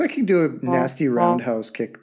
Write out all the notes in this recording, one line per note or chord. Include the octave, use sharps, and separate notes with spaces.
F3
F3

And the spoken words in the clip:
like he could do a nasty roundhouse kick